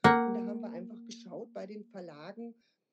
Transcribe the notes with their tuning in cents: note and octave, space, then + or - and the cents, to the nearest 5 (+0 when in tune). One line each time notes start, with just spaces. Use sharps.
A#3 +0 F#5 +10